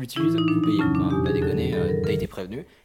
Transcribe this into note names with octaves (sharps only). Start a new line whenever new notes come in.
A2 E3 E4
D#4
A#2 F3 D4
D#4
F2 C#3 F#3 C#4
D4
E2 B2 F#3 G4
G#4
F2 D3 F#3 A4
G2 D#3 F#3 A4
A#4
C#3 E3 A#4